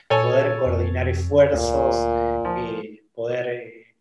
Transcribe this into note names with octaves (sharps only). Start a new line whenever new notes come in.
A#2 A4 C#5 G#5
F2
D2 A#2
F3